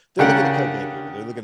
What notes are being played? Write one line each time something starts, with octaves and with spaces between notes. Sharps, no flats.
C#3 D4 G4 A#4 F#5